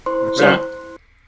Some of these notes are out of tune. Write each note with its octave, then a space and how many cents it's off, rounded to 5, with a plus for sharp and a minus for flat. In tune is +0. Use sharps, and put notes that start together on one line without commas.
E4 +0 C5 -5 C6 +0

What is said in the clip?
So